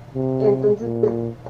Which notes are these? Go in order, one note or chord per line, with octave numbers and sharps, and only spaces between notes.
C3
A#2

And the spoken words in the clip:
Entonces, pues,